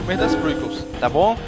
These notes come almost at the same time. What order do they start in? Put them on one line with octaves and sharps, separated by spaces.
C#4 B4 D#4 G#4 C5